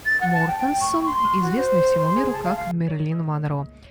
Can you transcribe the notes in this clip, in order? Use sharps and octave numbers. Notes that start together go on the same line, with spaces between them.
A6
F#5
A5
G5
C#6
C6
F#4
C5
C6
G#4
A5
F5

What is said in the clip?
Мортенсон, известная всему миру как Мерлин Монро.